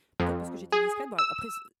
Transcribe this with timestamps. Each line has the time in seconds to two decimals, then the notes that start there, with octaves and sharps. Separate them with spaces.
0.20 F2
0.72 G#4
1.19 E6